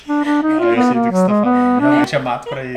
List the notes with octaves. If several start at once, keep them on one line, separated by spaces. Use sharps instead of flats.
D4
D4
D#4
F4
B3
A#3
F#3
G#3
B3
D4